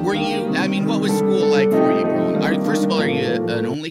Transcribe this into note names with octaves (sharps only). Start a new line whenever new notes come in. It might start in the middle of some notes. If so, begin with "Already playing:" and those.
Already playing: D#3 A#3 D4 G4
D#3 A#3 D4 G4
C3 D#3 G3
C3 D#3 G3
D3 G3 D4 A4
D3 G3 D4 A4
C3 F3 A3 D#4 G4
C3 F3 A3 D#4 G4
D#3 G3 A#3 D4
D#3 G3 A#3 D4
A2 F3 A#3
A2 F3 A#3